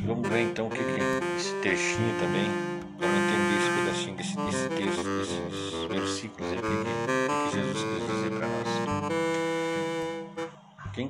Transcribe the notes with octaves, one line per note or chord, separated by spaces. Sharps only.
G3
F3
A#2
C3
C3
F3
G3
F3
F3
D3
C3
E3
G3
F3
F2
G2
F2
G2
E2
A2
G2
F2
A#2
A2
A#2
C3
D3
C3
A2
A#2
A2
A2
A#2
A#2
D3
D3
E3
E3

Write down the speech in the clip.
vamos ver então o que, que esse textinho também Vamos entender esse pedacinho desse, desse texto, desses versículos aí, o que, que, que, que Jesus quis dizer para nós. Quem